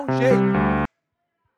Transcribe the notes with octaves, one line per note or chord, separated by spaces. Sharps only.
C3
G3
D2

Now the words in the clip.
um jeito.